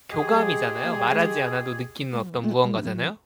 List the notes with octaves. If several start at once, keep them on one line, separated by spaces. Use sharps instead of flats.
G#3 G4 G#4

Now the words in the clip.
교감이잖아요. 어, 어. 말하지 않아도 느끼는 어떤 음, 무언가잖아요.